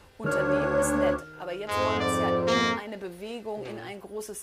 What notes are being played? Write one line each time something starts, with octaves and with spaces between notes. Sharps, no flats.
D2 D#3 D4 C#5 F6
F2 G#2 G#3
D5
A#3